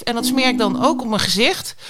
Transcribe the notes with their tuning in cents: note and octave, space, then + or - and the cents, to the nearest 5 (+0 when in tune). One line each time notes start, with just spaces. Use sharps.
B3 +35 D#4 +0